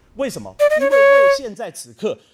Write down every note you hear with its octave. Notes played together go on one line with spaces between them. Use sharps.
D5
D#5
C#5
C#5